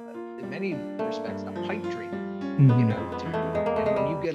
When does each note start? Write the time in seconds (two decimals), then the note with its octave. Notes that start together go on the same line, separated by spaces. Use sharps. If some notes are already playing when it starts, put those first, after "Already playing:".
Already playing: A#3
0.14 F4
0.43 G3
0.72 D4
0.99 A3 A#3
1.27 G2
1.56 F3
1.84 F4
2.12 G3
2.41 C#4
2.69 G#3 B3
2.90 C4
2.97 F2
3.12 B3
3.25 E3
3.34 A3
3.55 E2 G#3
3.66 A#3
3.76 A3
3.82 E2 G#3
3.96 G3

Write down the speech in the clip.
in many respects, a pipe dream. Mhm. You know, to be, and when you get